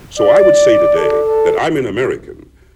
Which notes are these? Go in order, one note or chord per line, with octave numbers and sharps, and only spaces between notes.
D5
A4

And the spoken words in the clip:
So I would say today that I'm an American